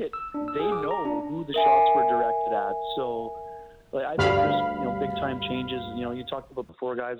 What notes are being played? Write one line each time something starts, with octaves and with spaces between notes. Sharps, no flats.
E6
D4
E6
G#4
D6
A#5
D4
A#4 E5 G#5
D2 G2 F5 B5